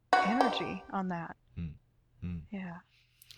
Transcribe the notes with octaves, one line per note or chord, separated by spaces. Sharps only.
F#4
G4